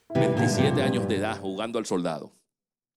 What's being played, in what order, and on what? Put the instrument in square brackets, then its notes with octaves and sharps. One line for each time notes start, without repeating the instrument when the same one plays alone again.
[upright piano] E4
[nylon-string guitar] C3 E3
[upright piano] G2
[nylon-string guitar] A#2 D3
[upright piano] G2
[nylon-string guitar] C3 [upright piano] F3
[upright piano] G2
[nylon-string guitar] A#2